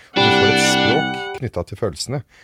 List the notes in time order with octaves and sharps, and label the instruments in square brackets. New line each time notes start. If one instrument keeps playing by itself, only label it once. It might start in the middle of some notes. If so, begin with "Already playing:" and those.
[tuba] C2 [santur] G3 [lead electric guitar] D4 [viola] F#5